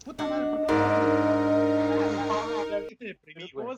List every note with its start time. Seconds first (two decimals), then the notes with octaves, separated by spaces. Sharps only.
0.19 D4 F#4 D#5 F#5
0.69 G#2 D4 D#4 A#4